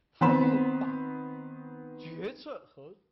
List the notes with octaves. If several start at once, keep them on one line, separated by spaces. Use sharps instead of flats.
D#3 B3 C4 B5 E7